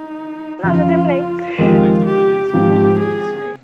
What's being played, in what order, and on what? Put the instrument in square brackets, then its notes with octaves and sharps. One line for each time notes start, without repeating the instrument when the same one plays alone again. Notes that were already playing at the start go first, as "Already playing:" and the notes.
Already playing: [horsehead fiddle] D#4
[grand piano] F2 C#3 F3 [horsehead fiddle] F4
[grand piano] F2 D#3 G#3 C4 G4 [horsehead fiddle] F4
[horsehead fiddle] G4
[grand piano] G#2 F3 C4 [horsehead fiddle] G4
[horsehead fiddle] G#4